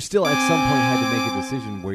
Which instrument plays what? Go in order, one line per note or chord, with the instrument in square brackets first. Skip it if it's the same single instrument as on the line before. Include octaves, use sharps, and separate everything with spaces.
[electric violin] C4 [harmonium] G#5 [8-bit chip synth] D6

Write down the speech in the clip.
still at some point had to make a decision where